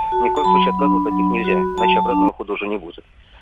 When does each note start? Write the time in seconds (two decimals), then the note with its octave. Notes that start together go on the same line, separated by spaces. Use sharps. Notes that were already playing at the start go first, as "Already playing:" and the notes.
Already playing: A5
0.12 F#4
0.36 A5
0.44 F#3 B5
0.79 D4
1.11 F#3
1.45 F#4
1.78 F#3 A5
2.11 D4